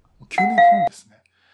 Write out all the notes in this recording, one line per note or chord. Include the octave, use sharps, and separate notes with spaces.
F#5
F5